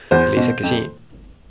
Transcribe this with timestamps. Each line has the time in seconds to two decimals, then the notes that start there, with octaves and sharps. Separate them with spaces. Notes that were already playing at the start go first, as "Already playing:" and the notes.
0.11 E2 C5
0.37 B2
0.63 F2